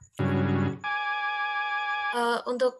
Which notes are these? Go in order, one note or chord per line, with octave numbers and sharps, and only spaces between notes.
G2 C#3 F#3
G#5 D6